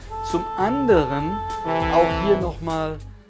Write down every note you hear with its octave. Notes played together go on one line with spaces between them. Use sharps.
A4
C3 E3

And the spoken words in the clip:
Zum anderen auch hier nochmal